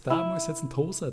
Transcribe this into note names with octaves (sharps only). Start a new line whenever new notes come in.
E4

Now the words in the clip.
der muss jetzt in die Hose.